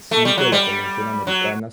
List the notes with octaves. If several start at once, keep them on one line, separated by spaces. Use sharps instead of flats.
A3
G3
F#3
G3
F#3